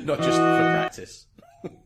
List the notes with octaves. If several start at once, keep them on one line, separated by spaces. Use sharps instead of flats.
E3 F#4 D#5